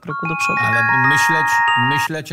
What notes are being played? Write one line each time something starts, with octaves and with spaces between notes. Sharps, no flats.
C#6 F6
G#5 D#7
C#6 F6 D#7
G#5 A#6
C#6 F6 G#6
A#5 A#6
D#6 A#6
A#5
D#6
A#5 A#6
D#6 F7
A#5